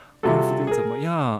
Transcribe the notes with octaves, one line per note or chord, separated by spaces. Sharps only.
C3 G3 F4 F#4 A4
G#4 A#4